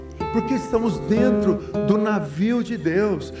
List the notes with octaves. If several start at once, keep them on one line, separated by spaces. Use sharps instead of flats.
A4
G#3
G#3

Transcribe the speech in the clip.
Porque estamos dentro do navio de Deus.